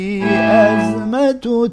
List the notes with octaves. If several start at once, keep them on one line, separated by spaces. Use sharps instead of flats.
A2 G4 E5 G#5 B5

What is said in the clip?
أزمة